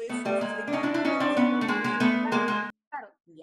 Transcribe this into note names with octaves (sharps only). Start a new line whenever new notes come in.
A3 B3
G3 A3
G#3 A#3
D4
C#4 D#4
D4 E4
D4 E4
C#4 D#4
C4 D4
B3 C#4
A3
G#3 A#3
G#3 A#3
A3 B3
G#3 A#3
G#3 A#3